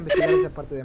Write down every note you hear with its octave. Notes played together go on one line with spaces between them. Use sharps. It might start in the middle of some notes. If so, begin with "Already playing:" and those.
D5
F#4
E5
F#4